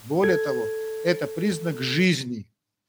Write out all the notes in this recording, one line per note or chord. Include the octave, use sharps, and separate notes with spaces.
A4 G#6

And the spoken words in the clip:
Более того, это признак жизни,